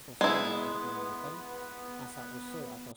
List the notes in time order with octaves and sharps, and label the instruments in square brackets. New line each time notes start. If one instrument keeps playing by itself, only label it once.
[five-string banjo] G#3 E4 [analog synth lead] B3